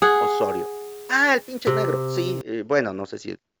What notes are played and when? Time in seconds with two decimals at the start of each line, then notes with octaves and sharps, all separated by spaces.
0.02 G#4 F#5
1.67 C3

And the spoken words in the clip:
Osorio. Ah, el pinche negro, sí, eh, bueno, no sé si